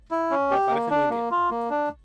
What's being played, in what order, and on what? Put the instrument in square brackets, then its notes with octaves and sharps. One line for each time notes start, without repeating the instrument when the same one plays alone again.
[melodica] E4
C#4
G4
A#3
D4
A#3
F4
A#3
D4